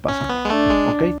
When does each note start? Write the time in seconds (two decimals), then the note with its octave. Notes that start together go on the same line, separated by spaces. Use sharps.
0.08 C#4
0.29 B3
0.45 G#3
0.49 A3 D4
0.70 G#3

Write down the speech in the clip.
pasaporte. ¿Ok?